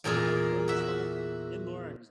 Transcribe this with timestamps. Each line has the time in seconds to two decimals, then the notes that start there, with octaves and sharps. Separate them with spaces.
0.04 E2 A#2 G#4 A#4
0.68 F#4 E5